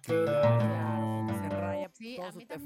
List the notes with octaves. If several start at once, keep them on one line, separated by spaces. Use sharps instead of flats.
E3
D3
A#2
A2
G2
G2